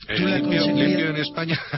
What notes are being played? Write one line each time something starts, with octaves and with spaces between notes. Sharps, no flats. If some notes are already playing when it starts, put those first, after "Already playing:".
G#1 D4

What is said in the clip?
¿tú le limpio, en España?